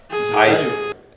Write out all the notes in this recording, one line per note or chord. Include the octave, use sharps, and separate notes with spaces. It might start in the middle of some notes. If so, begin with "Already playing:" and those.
G#4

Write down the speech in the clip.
Você aí, caiu?